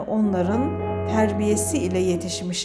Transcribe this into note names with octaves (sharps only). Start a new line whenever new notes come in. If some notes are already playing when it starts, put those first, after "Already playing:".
F#2 F#4
F#2
G#4
E3
G#4
F#2
E3 F#4
F#2
E3
E3
E3
E3